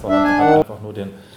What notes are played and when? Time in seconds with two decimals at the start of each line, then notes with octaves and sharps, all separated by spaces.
0.09 D4 E5
0.25 G#5
0.40 D#3 F#5